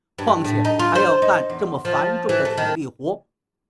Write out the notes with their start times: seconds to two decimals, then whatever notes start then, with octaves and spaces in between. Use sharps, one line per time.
0.18 G2
0.44 A2
0.65 D#4
0.79 F4
0.95 C5
1.22 D#4
1.50 E2
1.85 F3
2.29 E3
2.45 A3
2.57 D#3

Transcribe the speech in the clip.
况且还要干这么繁重的体力活，